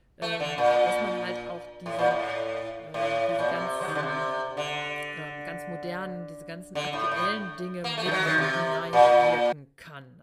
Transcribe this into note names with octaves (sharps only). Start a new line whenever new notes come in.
A3
D3
A#2
A2
A#2
A2
A2
A2
A#2
C3
F#3
D#3
D3
C3
D3
D3
A2
A2
A#3
A3
D#3
F#3
D#3
C3
A#2